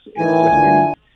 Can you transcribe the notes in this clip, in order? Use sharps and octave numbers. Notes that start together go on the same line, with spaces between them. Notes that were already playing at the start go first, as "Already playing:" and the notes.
A2 D#3 E3 G#5
D3 A3 F4